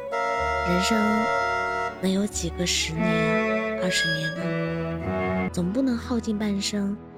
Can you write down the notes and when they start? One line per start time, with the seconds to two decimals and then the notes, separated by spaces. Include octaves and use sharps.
0.12 A#4 E5 F5
2.96 A3
3.90 G#6
4.36 E3
5.00 F#2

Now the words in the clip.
人生能有几个十年、二十年呢？总不能耗尽半生，